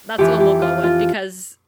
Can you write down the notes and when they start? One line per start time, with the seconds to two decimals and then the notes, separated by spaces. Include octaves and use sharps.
0.18 F2 E3 G4
0.40 G4
0.62 F4
0.83 F4